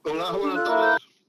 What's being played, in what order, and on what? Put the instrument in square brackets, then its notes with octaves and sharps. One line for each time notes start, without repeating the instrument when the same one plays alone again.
[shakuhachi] A4
D4
[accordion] F4 [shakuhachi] A4 [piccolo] F#6
[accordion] A#3 E4 A#4
[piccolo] G6